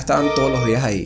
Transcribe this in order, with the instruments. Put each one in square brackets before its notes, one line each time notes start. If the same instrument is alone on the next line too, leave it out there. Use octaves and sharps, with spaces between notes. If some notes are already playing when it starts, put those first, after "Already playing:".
[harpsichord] A4 [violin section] A#4 D#5 D6